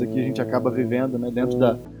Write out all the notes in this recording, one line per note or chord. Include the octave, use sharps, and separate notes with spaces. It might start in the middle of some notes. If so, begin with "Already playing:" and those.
Already playing: A2
B2